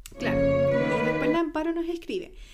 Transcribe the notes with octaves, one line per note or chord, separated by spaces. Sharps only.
F2 C#3 F3 A#3 C#5
D#2 D#3 A#3 B4